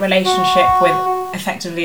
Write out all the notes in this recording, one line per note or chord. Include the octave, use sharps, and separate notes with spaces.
F#4